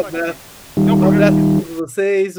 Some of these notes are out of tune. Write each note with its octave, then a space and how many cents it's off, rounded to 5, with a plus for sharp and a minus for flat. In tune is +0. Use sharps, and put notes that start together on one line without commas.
D#3 +0 G3 -10